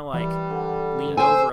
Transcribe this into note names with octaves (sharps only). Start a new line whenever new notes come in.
E3 G3 B4
D3
C5 G#5 E6